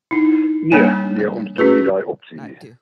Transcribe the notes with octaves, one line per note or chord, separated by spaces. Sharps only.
D#4 E4
G3 A#3 D4 C#5 G#5
C#4 F#4 G#4 B4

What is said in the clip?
Nee, nee, ons doen nie daai opsie Nou nie.